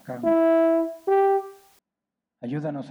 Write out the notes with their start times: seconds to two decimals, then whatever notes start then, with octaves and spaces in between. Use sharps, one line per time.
0.24 E4
1.08 G4